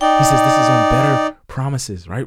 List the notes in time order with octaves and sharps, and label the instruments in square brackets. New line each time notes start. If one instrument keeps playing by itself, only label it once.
[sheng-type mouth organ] D#4 D5 [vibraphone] G5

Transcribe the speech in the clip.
He says this is on better promises, right?